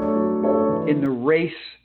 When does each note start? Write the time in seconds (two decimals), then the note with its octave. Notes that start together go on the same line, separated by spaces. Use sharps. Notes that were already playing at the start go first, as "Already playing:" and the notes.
Already playing: F#3 A3 D4 A4 C#5
0.16 F#3
0.42 A3 D4 A4 C#5
0.69 E3